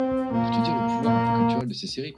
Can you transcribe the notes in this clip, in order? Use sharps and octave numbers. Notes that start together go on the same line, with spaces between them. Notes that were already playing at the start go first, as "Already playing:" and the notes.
Already playing: C4
A#2 A#3
A#2 A#3